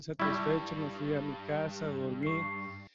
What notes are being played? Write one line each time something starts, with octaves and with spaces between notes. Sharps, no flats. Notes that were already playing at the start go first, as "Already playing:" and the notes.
G2 G3 E4 C#6
C#6 C7